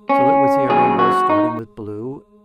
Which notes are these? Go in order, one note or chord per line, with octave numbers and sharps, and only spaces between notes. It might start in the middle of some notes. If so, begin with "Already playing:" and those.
C#4
D#2 C#3 F#3 G#4
F#4
D#4